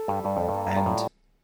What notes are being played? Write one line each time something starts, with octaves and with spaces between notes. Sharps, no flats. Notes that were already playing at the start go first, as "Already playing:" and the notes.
Already playing: A4
G2 G3
G2 G3
F2 A4
G2
A#3
G3
G2
A2 F4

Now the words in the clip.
And